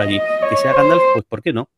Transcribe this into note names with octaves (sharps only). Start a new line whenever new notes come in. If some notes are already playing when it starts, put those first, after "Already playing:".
Already playing: D#5
C#5
C5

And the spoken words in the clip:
allí. Que sea Gandalf, pues ¿por qué no?